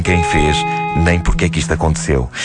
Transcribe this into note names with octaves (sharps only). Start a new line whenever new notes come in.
C#3 G#4
E3
E3
E3